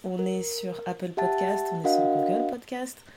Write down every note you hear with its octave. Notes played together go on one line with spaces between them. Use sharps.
A#4
G4 E5 F#5 A5 A6
D4 F#4 A#4 D#5 F5 F#5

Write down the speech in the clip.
On est sur Apple Podcast, on est sur Google Podcast,